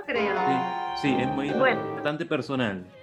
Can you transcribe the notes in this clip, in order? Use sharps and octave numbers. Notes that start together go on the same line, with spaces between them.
G#4 B4 D#5 F5 C6
F#3 F4 F#4 A#5
G5
C#2 D#3 C4
F#4 C5 D5 G5
A2 D#3 G4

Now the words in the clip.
Creo. Sí, sí es muy bastante personal.